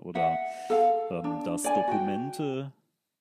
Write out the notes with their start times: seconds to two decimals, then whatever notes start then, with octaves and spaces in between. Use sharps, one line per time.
0.15 D#5 E5 F#5
0.70 A4 F5
1.24 D4
1.64 D5 G#5
1.88 F#4 G5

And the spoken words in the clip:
Oder ähm, dass Dokumente